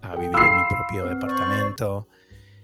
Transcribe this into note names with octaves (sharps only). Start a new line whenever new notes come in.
A4 G5
F5 B5 C6 E6 C7
C4 B4
C5 D5 C#6